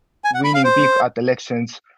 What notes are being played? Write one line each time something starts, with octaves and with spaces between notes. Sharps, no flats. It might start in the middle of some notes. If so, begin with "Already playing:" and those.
G#5
F#5
B5
F5
C5